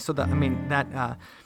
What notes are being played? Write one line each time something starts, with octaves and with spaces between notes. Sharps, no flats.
F2 C3 G#3 D4